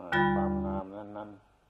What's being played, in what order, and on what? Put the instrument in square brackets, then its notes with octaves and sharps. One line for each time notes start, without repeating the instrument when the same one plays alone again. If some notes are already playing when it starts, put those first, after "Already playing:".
[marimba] D#2 D3 G3 F4 B5 A6